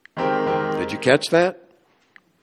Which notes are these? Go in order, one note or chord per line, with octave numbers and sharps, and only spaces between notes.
D#3 G#3 C4 G4 A#4
D#3 G#3 C4 G4 A#4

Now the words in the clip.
Did you catch that?